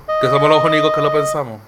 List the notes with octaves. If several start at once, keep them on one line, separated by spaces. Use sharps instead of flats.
D#5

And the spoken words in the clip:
Que somos los únicos que lo pensamos.